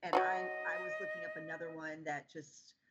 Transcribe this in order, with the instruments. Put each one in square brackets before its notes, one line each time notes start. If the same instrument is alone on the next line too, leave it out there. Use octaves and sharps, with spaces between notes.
[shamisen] F#3 F4 F#4 [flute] D#5